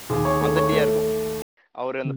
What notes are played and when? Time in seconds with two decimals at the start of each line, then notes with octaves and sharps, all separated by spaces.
0.10 D#2 G#4
0.25 C#5
0.41 A3 C#5
0.56 C#5
0.72 A3